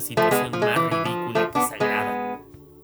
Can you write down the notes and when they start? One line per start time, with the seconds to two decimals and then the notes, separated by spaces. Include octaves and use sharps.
0.17 F3 A3
0.31 G#3 B3
0.53 F3
0.62 G#3
0.76 E3
0.91 E3
1.05 F3
1.35 F3 A3
1.55 B3 D4
1.80 G#3 B3